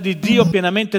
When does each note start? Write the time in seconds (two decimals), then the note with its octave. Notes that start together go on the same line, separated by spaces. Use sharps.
0.23 G#3
0.32 G3
0.40 E3 F#3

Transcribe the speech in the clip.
di Dio pienamente